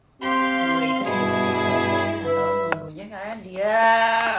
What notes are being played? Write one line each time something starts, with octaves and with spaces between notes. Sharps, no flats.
C4 G4 F5 C6
G2 B2 E4 G#4
B4 E5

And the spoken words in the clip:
gue itu dideketin berapa ya nggak tahu nunggunya kan dia